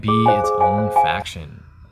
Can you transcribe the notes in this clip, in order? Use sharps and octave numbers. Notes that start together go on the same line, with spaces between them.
G#4
C5 F5 G#5
G#4
C5 F5 G#5
C5
F5 G#5